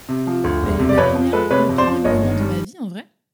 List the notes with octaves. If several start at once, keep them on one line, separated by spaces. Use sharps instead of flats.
C3
F3
D2
E1
C3
D5
F2 B4 C#5
F3
G#3 A4 B4
C3 B4 C#5
F2
C5 D5
F3
G1 C#5 D#5
D#3
G3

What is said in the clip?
mais le, la première, le premier moment de ma vie, en vrai,